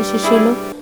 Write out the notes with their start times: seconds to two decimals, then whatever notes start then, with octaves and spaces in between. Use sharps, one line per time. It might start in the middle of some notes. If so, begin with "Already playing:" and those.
Already playing: G3
0.23 E4 G#4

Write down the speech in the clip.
శిష్యులు